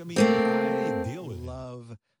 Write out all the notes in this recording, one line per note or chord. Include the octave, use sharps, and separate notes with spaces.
A3 A#3 C4